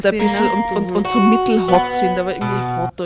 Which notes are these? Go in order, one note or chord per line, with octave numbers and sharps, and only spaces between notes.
A#3
F#4
B3
B2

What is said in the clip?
20 bisschen sind, ne? und, und, und so mittelhot sind, aber irgendwie hot,